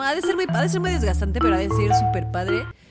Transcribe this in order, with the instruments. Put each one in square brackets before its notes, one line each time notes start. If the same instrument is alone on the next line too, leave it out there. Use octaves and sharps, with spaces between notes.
[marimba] F4
E3
D2
E4
A2
F#5
F4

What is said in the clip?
Ha de ser muy, ha de ser muy desgastante, pero ha de ser súper padre.